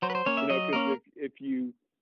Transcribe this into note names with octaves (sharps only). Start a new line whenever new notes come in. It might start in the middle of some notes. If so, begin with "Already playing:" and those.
F#3 C5
B4
C5
A#3 C#4 C#5
E5
F#3 D#5
A#3 C#4 A#4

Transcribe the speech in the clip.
You know, because if if you